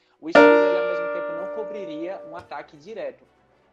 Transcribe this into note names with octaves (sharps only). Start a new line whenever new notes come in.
D4 A#4